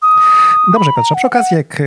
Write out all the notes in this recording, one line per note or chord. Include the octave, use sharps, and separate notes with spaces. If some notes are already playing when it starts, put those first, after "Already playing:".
D#6
B5
A#5
F#5
F#5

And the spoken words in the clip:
Dobrze, Piotrze, przy okazji, jak